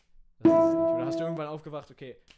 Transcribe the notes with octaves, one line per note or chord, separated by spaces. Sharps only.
E4